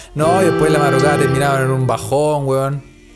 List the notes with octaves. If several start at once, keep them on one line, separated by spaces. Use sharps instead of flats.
E3 G4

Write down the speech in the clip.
No, y después la madrugada terminaron en un bajón, weón.